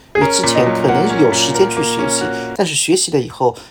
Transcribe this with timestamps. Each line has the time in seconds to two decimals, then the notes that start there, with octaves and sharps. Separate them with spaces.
0.15 G#4
0.21 C#4 A#4
0.44 A#2
0.55 D#5
0.66 F#3
0.88 A#3 F#5
1.10 C#4
1.32 A#2
1.55 A#4
1.77 A#3
1.99 C#4
2.21 F#4